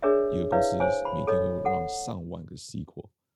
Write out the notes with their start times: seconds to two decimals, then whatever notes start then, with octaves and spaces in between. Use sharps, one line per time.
0.02 D4 G#4 A#4 C#5 D5 E5
0.52 E4 B4 C#5 D5 E5 F5
0.80 C5 C#5 G#5
1.05 B5
1.27 A4 C#5 D#5
1.65 A4 F#5